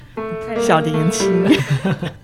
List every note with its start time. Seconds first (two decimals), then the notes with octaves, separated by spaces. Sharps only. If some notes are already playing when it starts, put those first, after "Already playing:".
0.17 A3
0.56 A#3
0.94 A3
1.20 G3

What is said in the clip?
小年轻，